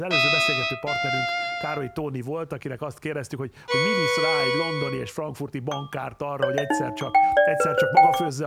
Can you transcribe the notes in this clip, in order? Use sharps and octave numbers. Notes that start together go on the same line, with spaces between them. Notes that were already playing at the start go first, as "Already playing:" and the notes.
E5 D#6
F5
B4 C#6
D6
C#5
E5
D#4
D6
G5
D5
B4
C5
G5
D6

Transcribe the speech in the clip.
előző beszélgető partnerünk Károly Tóni volt, akinek azt kérdeztük, hogy, hogy mi visz rá egy londoni és frankfurti bankárt arra, hogy egyszer csak, egyszer csak maga főzze